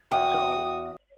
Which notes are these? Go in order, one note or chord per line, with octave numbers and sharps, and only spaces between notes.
E2 F#4 G5 D#6